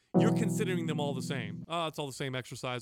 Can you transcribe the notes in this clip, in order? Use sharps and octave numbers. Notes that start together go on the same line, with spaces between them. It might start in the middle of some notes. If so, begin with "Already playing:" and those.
B2 E3 F#3 B3